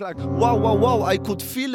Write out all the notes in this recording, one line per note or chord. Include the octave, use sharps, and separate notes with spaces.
F#2 C3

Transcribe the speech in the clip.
like, wow, wow, wow, I could feel